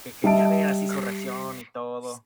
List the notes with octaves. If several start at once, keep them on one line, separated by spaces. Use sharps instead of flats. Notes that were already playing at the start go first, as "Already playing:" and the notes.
G3 D#5 E5 A5 D7